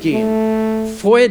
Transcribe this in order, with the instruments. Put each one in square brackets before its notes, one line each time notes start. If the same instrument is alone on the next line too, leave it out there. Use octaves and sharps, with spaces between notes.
[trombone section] A3